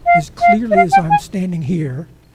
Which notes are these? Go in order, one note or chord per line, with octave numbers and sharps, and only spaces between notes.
F5
F5
D#5
F5
G5
G#5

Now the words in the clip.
as clearly as I'm standing here,